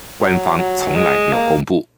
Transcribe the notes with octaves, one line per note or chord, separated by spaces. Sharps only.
F#3
F#3
G#3
A#3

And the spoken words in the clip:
官方从来没有公布。